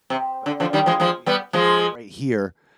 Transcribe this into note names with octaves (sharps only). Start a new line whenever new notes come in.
C3
D3
D3 F3
D#3 G3
F3 G#3
F3 G#3
G3 B3
F3 G#3